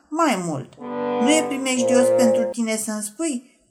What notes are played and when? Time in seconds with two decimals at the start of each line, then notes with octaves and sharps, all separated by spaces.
0.79 G2 D3 B3
1.77 A#2 C5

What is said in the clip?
Mai mult. Nu e primejdios pentru tine să-mi spui?